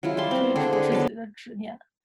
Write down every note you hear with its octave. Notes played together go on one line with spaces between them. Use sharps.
F#3 G#3 E4 F4
G3 A5 C6
C4
D3 C4 D4 G#4
G#4
F#3 B3 A5